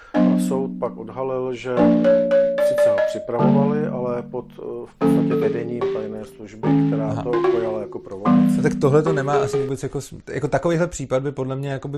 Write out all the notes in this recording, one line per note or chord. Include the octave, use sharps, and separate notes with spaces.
F#3 B3 D4 D#5
F3 A#3 D4 D5
C#5
C#5
D5
D5
D#5
D3 G3 A#3
D#3 F#3 A#3 C#4 A4
A4
G#4
G4
D#3 G#3 C#4
F4
F#4
E3 G3 B3
G4
G#4
G#4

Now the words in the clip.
a soud pak odhalil, že eh, sice ho připravovali, ale pod eh, v podstatě vedením tajné služby, která Aha. to pojala jako provokace. Tak tohle to nemá asi vůbec jako, jako takovýhle případ by podle mě jako by